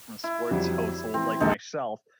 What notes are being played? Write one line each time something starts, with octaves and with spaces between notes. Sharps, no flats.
E4
F2 F#3 G3
E3 C4
A#1 D#2 G#3 D#4 A4